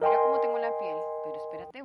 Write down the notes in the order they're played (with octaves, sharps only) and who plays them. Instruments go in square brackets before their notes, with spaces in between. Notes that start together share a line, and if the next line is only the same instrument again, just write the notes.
[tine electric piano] A#4 D#5 G5 G#5 C6